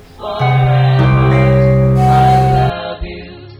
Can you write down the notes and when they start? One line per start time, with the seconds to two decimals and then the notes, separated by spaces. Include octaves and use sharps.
0.39 C3 F#5
0.99 C2 G4
1.31 C#5 A#6 C7 D7
1.97 F#5